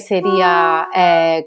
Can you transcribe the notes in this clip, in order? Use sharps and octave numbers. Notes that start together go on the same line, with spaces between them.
F#4
F#5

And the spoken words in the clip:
sería eh,